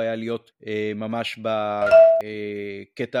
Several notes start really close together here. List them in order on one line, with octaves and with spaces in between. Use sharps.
D#5 F6 E5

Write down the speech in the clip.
היה להיות אה, ממש בקטע